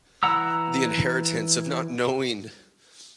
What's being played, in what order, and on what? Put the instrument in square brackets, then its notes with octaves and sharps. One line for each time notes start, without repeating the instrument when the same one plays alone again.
[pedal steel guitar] E3 E4 F#5 A#5 E6